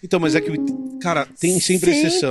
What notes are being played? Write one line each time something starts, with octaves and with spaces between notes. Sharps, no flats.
D#4
G#4
D#4
C#4
C4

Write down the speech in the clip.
Então, mas é que, o- cara, tem sempre, exceção.